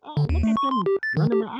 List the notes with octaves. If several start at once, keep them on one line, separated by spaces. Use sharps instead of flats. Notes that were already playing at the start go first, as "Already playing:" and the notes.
D3
D#2
A3
C#6
C6
G4
A6
D#3
G4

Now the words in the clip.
Oh, look at them running around.